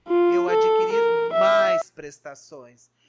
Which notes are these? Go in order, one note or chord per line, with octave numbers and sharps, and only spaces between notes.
F4
A4
A#4
E5